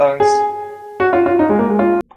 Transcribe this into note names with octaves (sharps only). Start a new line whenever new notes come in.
G#4
F#4
F4
F4
D#4
G#3
A#3
G#3
F4